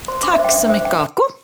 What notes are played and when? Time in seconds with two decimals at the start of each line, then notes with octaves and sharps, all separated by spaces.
0.08 C5 C6
0.23 D4 D6
0.34 E5
0.39 C5
0.44 G5
0.54 D4 E5
0.70 C5
0.85 D4 G5